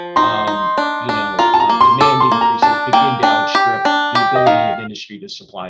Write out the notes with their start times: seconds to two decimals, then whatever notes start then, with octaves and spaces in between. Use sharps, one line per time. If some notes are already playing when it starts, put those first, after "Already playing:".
Already playing: F3
0.16 D#4 C6
0.47 D#4
0.78 D4
1.09 D4
1.39 F4 A#5
1.54 A5
1.60 A#5
1.69 A#3
1.81 C6
2.00 A4 D6
2.20 C6
2.32 A#3
2.41 A#5
2.62 D4 A5
2.93 A#3 G5
3.23 D4 G5
3.55 G4
3.85 D4
4.15 G4
4.35 D#5
4.46 D#3 F5